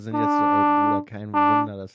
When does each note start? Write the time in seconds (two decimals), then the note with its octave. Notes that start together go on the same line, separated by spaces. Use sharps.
0.13 D4
1.34 D4